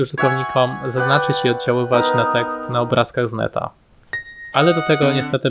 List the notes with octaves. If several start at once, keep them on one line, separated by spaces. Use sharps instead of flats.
C#5 E5 F#5 G#5
B4 D5 F#5 G5
B3 D#4 A#4
A#6
D#5 F#5
D3 C4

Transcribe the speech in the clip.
użytkownikom zaznaczyć i oddziaływać na tekst na obrazkach z neta. ale do tego niestety